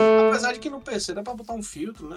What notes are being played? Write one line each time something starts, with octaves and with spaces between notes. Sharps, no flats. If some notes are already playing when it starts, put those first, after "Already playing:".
Already playing: A3